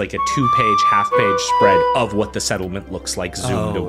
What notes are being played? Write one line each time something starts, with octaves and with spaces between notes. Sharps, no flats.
C#6
D6
B4 C#6
D6
B5
B4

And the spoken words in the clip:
like a two page, half page spread of what the settlement looks like zoomed oh,